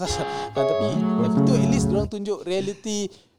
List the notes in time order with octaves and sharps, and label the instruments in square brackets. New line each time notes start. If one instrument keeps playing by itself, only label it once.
[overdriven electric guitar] F4 G#4
[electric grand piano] G#4 [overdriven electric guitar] C#5 [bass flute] E5
[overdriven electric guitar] F#3 [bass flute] A3
[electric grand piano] C#3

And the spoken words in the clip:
Ha, Tapi Oh, Tapi tu at least Diorang tunjuk reality